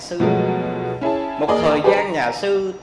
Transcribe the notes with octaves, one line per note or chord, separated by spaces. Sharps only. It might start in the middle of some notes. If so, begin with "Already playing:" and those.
B2 F3 F#3 G#3 A3
C#4 E4 G#4 A5
A#3 G#4 D5 D#5
G4 G#4 B4 C5 D5 A5
A#5